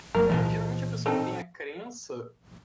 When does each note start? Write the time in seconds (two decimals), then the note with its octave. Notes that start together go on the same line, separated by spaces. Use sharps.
0.15 G1 F#3 A#3 A#4
0.30 A#2 E3 F3 G#3 B3
1.06 C4 D#4 A4